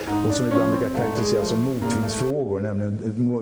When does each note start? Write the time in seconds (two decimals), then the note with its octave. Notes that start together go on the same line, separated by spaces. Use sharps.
0.07 G#2 D#4
0.30 D4
0.51 F3 C#4
0.72 C4
0.94 G#2 A3
1.17 G#3
1.38 F3 A3
1.81 A#2 A#3
2.03 A3